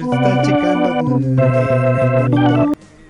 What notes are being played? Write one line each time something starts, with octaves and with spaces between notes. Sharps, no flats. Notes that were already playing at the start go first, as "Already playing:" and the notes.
Already playing: B3
C3 D5 F#5
D4
B3
C3
B2 C5 E5
B2
B2
D4 G5
F#5
E5